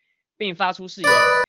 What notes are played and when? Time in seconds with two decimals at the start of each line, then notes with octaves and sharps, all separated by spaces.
1.04 D5
1.07 B4
1.11 D#5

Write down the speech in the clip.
并发出誓言：